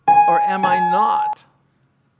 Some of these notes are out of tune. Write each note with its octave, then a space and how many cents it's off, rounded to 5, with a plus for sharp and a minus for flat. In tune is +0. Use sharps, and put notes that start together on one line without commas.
G#5 -5
G#5 +35